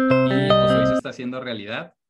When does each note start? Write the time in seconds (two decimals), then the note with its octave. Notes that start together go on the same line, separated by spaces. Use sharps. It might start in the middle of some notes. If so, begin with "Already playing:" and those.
Already playing: C4
0.10 C3 C5
0.31 G3
0.50 C2 D#5
0.70 C4